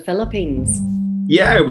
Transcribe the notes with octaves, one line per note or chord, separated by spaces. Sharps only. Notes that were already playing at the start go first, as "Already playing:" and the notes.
G#1
D2 G#2 G#3
G3
A#1 D3